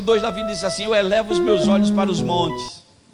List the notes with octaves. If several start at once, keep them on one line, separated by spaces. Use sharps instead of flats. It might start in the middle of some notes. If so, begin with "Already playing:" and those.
E5
F4
D#5
G#3
B2
B5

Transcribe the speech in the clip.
2, Davi diz assim: Eu elevo os meus olhos para os montes.